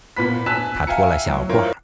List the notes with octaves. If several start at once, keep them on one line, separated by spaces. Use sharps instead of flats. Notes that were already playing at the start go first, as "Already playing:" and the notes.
A#2 B3 B5 B6
G#5 A5 E6 F#6 B6 E7
E5 F5 G5 G#5 A#5 C#7
F#3
E4 F4 A#4 C5 C#5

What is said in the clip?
他脱了小褂，